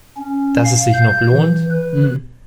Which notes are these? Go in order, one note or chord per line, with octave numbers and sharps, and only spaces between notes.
C#4
F5
G6
E3
B4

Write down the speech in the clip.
dass es sich noch lohnt. Mhm.